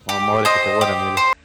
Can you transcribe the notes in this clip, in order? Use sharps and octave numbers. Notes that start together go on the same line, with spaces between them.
G4
C5 D#5
G4
C5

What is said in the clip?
Vamos a ver que esté bueno, Miller.